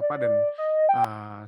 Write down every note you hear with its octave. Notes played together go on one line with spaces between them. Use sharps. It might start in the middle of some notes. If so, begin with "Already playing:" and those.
Already playing: D5
D#5
G5